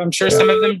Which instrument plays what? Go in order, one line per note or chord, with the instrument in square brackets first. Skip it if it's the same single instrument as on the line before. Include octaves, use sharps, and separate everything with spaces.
[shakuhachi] B4
A4